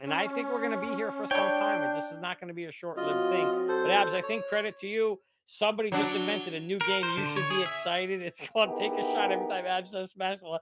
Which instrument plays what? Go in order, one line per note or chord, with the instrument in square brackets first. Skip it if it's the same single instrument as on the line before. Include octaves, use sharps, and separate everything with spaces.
[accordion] C#4
[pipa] G3 C#5 [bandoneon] D4 [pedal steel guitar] G5
[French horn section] F#3 C4 F#4 [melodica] F4 D#5
[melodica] A4 C5
C#5
[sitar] F#3 D4
[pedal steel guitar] A#4
C5
D3
C#5
G#4
E5
[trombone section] B3 D#4 E4 G4 G#4 A#4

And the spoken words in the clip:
And I think we're going to be here for some time. This is not going to be a short lived thing. But, Abs, I think credit to you Somebody just invented a new game. You should be excited. It's called Take a Shot every time Ab says Smash.